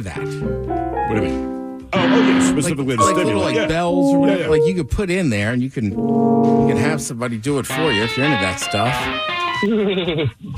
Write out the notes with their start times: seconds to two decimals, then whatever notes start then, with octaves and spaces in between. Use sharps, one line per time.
0.16 D3 G4 F6
0.42 B1 G3 A3 C5
0.68 E4 F4 F#5
0.93 A#4 G#5
1.13 G3 C4 E4
1.96 F#3 C4
2.98 D#4 A#4 D5 C#6 D6
3.90 C#4
4.46 A#4
5.92 A2 C#3 A#3
7.70 C3
7.84 A#4
8.02 A4
8.23 C#4
8.62 F5
8.86 B2
9.00 C3
9.12 D#5
9.29 F4
9.48 B5